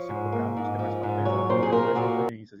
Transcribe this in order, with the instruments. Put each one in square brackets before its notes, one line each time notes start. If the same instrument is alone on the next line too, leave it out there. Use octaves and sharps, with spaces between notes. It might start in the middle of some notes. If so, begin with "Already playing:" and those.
Already playing: [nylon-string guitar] F3 C#5
G#2
A#3
G#2
F3
G#2
F#3 C#5
A#2 C5
G#4
A#3 A#4
A#2 F#4